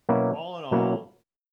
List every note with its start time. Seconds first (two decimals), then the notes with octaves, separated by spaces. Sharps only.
0.09 B2 F#3 A#3 C#4 E4
0.71 B2 F#3 A#3 C#4 E4